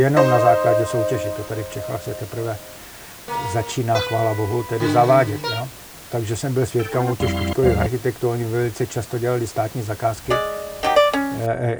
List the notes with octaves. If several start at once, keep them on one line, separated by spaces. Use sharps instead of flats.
D#4 C5 D#5
A#3
B4
D3
A#4
A4 G5
C4 F4
F2 G3 E4 F5 C6
D#2 F3 G3 F5
G#3 D5
D#3 F#3 G4
D5
C#4